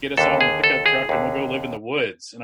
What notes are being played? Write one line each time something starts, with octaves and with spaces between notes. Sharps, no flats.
D#2 D3 A4
G#4
A4
G#4
D#2 D3